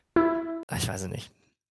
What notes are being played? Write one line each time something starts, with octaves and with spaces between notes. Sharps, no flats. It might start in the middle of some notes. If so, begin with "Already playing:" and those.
E4